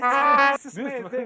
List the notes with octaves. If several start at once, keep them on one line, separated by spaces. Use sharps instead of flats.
B3
C#4
D4
C#4